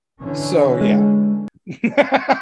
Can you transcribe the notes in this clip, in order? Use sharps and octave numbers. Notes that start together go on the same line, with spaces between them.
D3 E3 C#4
G#3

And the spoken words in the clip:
so yeah.